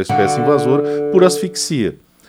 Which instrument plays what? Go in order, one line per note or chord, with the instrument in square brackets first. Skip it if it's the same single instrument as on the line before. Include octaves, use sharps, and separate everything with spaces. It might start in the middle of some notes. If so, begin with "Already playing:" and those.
[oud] D3 F#4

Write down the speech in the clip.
espécie invasora, por asfixia.